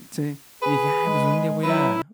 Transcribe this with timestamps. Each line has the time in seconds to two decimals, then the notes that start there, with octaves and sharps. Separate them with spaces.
0.62 G#4 B4
1.06 G#3
1.63 F#3 E4 B4